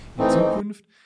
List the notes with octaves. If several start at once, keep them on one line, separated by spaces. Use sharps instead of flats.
E3 A3 C4 D#4